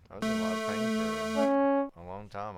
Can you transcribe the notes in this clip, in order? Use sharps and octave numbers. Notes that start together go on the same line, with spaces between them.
A3
C#4